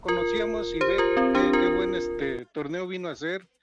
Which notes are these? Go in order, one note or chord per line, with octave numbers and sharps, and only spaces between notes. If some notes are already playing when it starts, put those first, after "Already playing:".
F4 A#4
G4 C5
F4 A#4
C4 F4
D4 G4
F4 A#4